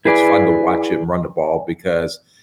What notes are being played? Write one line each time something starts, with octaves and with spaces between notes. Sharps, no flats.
E4 G#4 B4 D5 G#5